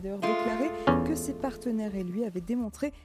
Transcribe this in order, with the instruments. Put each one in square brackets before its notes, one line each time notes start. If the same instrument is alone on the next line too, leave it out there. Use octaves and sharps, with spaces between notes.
[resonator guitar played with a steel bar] G#3 A3 F4
[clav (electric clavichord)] E2 C#4